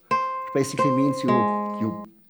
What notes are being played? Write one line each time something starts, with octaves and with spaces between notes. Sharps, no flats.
C5
C5
G#3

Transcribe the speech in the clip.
which basically means you, you,